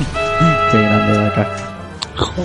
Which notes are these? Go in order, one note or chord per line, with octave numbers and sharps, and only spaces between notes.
G#4 E5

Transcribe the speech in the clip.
Qué grande la caja.